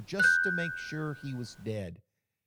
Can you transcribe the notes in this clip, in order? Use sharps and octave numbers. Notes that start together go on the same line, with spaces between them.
F#6 G6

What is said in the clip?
just to make sure he was dead.